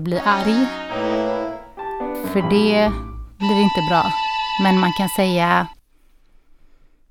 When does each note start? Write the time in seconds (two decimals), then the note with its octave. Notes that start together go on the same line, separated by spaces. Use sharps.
0.15 F#3 C#4 D#4
0.90 A2 A#3 E4 B4 C#5 G5
1.77 G4 A5
2.00 B3 D4
2.24 F#2
2.40 B1 G4 B5
2.86 A1 D6
3.41 A5 B5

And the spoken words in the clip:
bli arg. För det blir inte bra. Men man kan säga